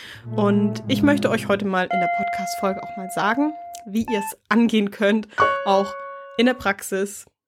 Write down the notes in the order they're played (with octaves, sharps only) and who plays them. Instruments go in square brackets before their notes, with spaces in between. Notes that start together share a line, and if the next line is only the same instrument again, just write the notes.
[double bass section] A#2 A3
A2 C3 F3 G#3
[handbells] F5
A5
[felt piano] C#5 C#6 F#6